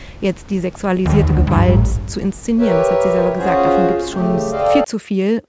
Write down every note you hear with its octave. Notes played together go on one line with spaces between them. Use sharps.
D#2
D2
G2
A1
G4 A#4 B4 C#5 E5
C#4 F4 F#4 G#4 C5 C#5
C#3 A3 G4
A4 C5 D5 D#5 F5 G5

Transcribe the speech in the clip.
jetzt die sexualisierte Gewalt zu inszenieren. Das hat sie selber gesagt. Davon gibt es schon viel zu viel.